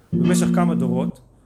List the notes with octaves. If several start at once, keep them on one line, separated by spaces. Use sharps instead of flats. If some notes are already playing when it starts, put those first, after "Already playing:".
F3 A#3 F4